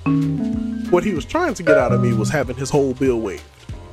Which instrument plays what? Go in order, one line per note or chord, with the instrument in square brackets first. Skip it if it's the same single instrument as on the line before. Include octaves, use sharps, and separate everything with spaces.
[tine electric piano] D#3 [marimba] C#4
[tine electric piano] A3 B3
[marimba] C#5 D#5 F6 [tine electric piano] F#6
[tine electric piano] B2 G3 D#6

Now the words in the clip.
What he was trying to get out of me was having his whole bill waived.